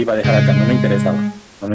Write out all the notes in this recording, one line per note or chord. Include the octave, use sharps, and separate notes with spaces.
A2 C#3 G#3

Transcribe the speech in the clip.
iba a dejar acá, no me interesaba. No me